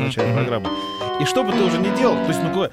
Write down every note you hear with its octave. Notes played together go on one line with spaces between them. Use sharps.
G2 B4 C#5 D5
D4 D#4 C6
F#4 D#5
D#2 F3 A#3 B4 E5
F#2 B4
F4